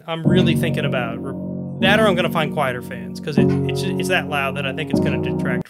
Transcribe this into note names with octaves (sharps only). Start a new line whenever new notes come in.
F#1 F#2 D#3 A#3
F#2 D#3 A#3
F#2 C#3 F#3
G#1 F#2 D#3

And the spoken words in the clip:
I'm really thinking about that, or I'm going to find quieter fans because it's it's it's that loud that I think it's going to detract